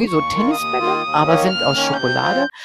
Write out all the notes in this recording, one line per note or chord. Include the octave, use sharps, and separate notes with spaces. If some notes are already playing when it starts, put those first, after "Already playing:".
D#2 C#6
D#3 A#3 F4
D#2 D#6
D#3 A#3 F4
D#2
D#3 A#3 C#4
D#2 F6
D#3 A#3 C#4
C3 G6
F3 C4 F4